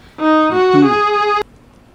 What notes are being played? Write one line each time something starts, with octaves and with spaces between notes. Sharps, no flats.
D#4
F#4
G#4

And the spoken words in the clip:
gitu